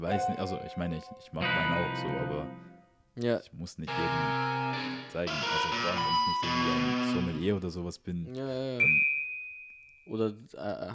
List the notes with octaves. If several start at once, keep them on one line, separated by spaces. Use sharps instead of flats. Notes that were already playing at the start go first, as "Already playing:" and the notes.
C5 F#5
C2 F3 D#4 B4
C3 A#4 G#5
D4 G#4
E4 F5
A#4 B4
A#2
B5
B2
D7 D#7